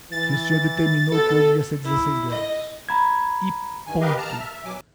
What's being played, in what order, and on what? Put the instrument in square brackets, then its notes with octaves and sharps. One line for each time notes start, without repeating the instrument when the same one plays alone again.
[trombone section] E3 [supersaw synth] A6
[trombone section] B2 [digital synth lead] A4
[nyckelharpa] E4
D#5
[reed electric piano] A#5 B5 G#6
[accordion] G2 D#3 G#5
G4 A#4 B4 D#5 F5
A5 A#5 F6
E5 F6
E5
F#2 B2 F#3 G#5 D6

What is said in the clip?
que o Senhor determinou que hoje ia ser 16 graus. E ponto.